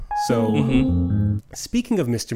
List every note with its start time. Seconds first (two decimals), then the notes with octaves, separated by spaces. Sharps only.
0.11 G#5
0.30 A#3
0.49 A3
0.69 C4
0.89 F2
1.10 G#2